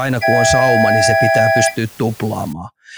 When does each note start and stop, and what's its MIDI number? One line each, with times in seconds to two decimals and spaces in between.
0.22 1.67 76
0.22 1.67 79
0.22 1.67 92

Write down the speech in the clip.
aina kun on sauma, niin se pitää pystyä tuplaamaan.